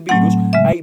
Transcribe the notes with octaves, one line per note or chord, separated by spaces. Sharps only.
A2 F#3 A3 C4 F#5
C#3 G#3 E5